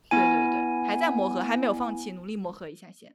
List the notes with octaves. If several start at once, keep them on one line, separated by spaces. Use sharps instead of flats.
B3 E4 G#5